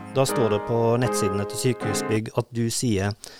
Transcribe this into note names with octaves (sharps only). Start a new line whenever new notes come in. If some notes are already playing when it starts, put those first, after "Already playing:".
Already playing: G#2 F3 C4
G#3 D#4 A#4 D5
G#3 D#4 G#4 C5
D3 G#3 C4 G4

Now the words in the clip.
Da står det på nettsidene til Sykehusbygg at du sier